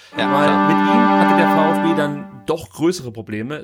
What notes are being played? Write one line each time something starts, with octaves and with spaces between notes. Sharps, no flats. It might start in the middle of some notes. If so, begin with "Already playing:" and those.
G3 D4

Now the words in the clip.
ja, weil klar. mit ihm hatte der VfB dann doch größere Probleme.